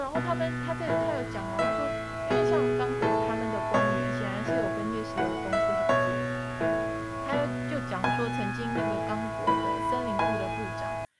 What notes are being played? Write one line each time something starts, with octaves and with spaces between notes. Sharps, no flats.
B2
A2 E3
A2 E3 E5
B2 G#4
A2 E3 A4
B2 C#5
A2 E3
A2 E3 F#5
E5
B2 C#5
A2 E3
B2
B2 G#5
A2 E3
A2 E3 B5
A2 E3 G#5